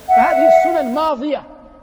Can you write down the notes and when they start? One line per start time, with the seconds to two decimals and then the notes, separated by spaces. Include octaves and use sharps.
0.08 E5 F#5